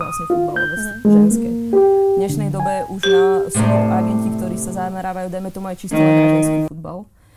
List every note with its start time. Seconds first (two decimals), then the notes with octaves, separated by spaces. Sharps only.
0.01 D#6
0.30 F4
0.56 G6
1.05 G#3
1.31 A#3
1.73 G4
2.29 D3
2.60 G#5
3.03 G4
3.54 A2 C3 D4
5.91 D#3